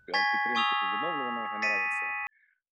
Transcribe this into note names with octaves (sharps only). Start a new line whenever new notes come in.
G#5 C#6 G#6 A6 B6
G#5 C#6 D#6 E6 F7
A6 B6 C#7 D#7